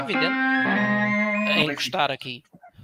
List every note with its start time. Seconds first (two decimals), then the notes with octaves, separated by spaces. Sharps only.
0.15 C4 F6
0.34 G6
0.55 G#6
0.65 G3 G#6
0.75 G#3 A#6
1.05 C7
1.35 D#7